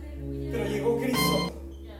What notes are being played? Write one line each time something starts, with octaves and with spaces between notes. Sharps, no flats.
C#3
A#1 D3 B5 C6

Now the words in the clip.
Pero llegó Cristo.